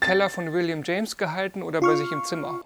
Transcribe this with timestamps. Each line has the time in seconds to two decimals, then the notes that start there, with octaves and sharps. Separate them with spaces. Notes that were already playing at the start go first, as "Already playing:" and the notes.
0.02 A6
1.82 F4 C#6 F6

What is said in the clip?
Keller von William James gehalten oder bei sich im Zimmer,